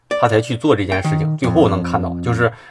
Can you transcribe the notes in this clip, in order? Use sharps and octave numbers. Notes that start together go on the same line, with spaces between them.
D5
G5
D#3
F2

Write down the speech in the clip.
他才去做这件事情，最后能看到就是。